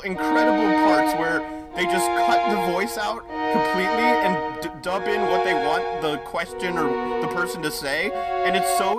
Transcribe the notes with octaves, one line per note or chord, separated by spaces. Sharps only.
D#4 A#4 D#5 F#5
F4 A#4 F5 G#5
D#4 A#4 D#5 F#5
F#4 A#4 F5 G#5
B3 F#4 A#4
F#4 C#5 F5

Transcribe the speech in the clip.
incredible parts where they just cut the voice out completely and d- dub in what they want the question or the person to say, and it's so